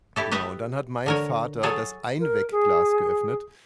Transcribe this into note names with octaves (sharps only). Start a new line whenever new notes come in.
E4 G4 A4
G4 B4 D#5 E5
D3 A#4 C#5
F#3 G#4 A4 C#5
A#4
G#4